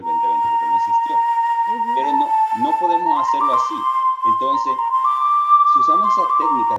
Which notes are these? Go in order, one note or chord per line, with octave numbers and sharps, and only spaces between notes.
A#5
A5
A#5
C6
A#5
D6
C6
C6
C6
A#5
C6
A#5
C6
D6
C6
C6
D6
A#5